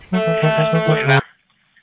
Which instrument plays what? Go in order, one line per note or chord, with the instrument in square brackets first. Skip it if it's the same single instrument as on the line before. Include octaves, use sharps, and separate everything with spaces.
[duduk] F#3 [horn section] A3
[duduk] E3
[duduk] D#3 [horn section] A3
[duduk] D#3
[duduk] E3 [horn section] A3
[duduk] D#3
C#3